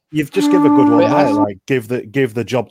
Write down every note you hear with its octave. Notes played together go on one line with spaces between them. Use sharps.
D4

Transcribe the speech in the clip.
You've just give a good one But there, has- like give the give the job